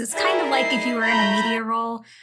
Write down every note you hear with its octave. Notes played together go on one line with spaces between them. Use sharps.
E4 G4 G#4 A#4 D5 E5
D#4 E4 C7
A3 F4 A#5 B5 G6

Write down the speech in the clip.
It's kind of like if you were in a media role,